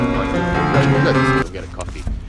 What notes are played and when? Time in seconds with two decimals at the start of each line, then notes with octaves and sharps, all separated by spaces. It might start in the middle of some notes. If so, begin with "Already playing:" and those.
Already playing: B2 A#3 C#4
0.14 B2
0.34 F3
0.54 D2
0.74 C#3
0.94 C4
1.14 C3